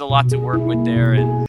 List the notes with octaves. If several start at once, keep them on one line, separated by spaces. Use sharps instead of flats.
B2
G#4
E4
A#3
B2
G#4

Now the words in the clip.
a lot to work with there. And,